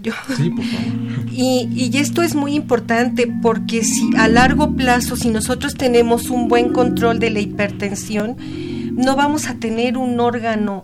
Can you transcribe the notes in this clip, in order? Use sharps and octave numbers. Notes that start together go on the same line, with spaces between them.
A#3
A3 C4
A#2 F3
A#2 F#3 A#3
F2 C3 F#3
A#3
A3
A#3
A2 F#3
A3
A3 C4
A#3 C#4
C4 D#4
D#2 D#3 F#3 C#4 F4
F2 C#3 F3
F#2 D#3 F#3 C4 D#4
C4 D#4
C#4 F4
C#4 F4
D#4 F#4
F2 C3 F#3 D#4 F#4
A2 F3
F#2 C#3 F3 C4 D#4
C#4 F4
A#3 C#4
A3 C4
A2 F3
A3
A2 F3
A#3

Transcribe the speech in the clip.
yo. Sí, por favor. Y, y, esto es muy importante porque si a largo plazo, si nosotros tenemos un buen control de la hipertensión, no vamos a tener un órgano,